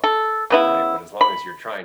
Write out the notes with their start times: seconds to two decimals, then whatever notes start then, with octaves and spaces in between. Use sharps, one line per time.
0.04 A4
0.50 C#3 B3 E4
1.21 B5